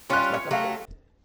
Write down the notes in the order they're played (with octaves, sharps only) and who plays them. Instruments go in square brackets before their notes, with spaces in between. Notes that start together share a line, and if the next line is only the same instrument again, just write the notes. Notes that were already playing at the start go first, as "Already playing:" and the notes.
[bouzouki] G3 C#4 F4 [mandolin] C6 F#6
[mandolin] C#5
[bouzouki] F#3 A3 [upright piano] G4 A4 F5